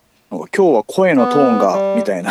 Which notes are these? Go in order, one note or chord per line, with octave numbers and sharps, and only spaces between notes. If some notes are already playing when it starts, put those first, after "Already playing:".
B3
G3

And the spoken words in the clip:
今日は声のトーンがみたいな。